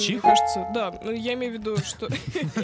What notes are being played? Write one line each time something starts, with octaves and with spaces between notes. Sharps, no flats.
A4 F5 G#5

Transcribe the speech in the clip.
Чих? мне кажется, да, ну, я имею в виду, что